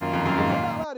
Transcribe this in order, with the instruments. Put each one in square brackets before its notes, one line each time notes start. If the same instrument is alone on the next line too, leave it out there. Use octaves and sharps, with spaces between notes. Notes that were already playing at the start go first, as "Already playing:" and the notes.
Already playing: [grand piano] F#2 [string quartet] D#3 A#3 F4
[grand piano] F2
F#2
G#2
A#2